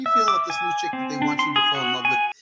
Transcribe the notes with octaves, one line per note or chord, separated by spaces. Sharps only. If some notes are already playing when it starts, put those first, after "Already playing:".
E5
D6
G#5
C4
D4
C6
G#4
F#4
G#5